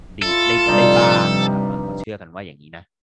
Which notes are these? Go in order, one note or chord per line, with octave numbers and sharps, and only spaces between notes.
E4 F4 A4
G2 C3 F3 G3 D#4 D6